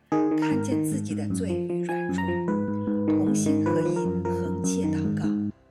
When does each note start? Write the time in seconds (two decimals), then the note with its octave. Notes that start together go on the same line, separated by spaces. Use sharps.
0.12 D#3 G#4
0.31 D#3
0.42 A#4
0.51 G#2
0.72 D#3
0.91 G#2
1.10 G#2
1.30 F#2
1.50 F3
1.70 F3
1.89 F3 G#5
2.09 F#2
2.18 A#5
2.28 F3
2.48 G#2 B4
2.68 G#2
2.87 G#2
3.08 D#3
3.27 G#2
3.46 D#3
3.66 F3 B4
3.85 F3
3.96 A#4
4.05 F#2
4.25 F3 A#4
4.45 F#2
4.64 F#2
4.84 D#3
5.04 G#2
5.24 G#2